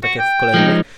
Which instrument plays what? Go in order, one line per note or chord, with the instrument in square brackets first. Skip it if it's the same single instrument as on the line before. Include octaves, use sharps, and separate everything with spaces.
[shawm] F#4
G5
[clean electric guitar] F3 G#3 D#4